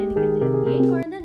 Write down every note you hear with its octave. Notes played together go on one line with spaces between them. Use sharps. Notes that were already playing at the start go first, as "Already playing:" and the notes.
Already playing: G#3 G4
D#3 G#4
C3 A#4
G#4
C3 A#4
C4